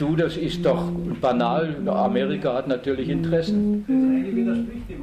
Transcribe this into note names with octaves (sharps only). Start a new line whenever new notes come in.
F3
F3
G3
E3
G#3
C4
A#3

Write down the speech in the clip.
du, das ist doch banal, Amerika hat natürlich Interessen. Das eine widerspricht dem